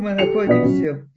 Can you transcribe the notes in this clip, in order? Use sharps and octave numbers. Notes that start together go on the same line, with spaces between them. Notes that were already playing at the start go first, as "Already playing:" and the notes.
G4 A4 C#7 F7
A#1 B2 B3 D5 D#6 B6
F#3 C#4